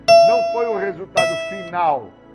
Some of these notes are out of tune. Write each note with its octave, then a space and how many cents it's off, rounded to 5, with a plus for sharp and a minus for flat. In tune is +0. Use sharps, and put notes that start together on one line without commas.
E5 +40
E5 -10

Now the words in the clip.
não foi o resultado final